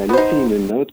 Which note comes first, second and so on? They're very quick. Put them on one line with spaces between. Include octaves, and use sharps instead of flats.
B3 C5 D#4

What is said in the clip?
a laissé une note